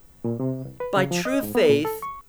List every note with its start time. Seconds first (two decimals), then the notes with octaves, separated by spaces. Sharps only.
0.24 A#2
0.40 C3
0.65 C2
0.80 B4
0.96 C#3
1.11 F3
1.25 D#5
1.43 G#2
1.55 B3
1.69 A#2
1.85 A4
2.02 C#6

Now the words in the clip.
By true faith,